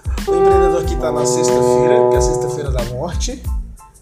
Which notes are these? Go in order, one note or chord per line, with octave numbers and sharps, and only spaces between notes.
G4
B2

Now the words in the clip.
O empreendedor que está na sexta-feira, que é a sexta-feira da morte,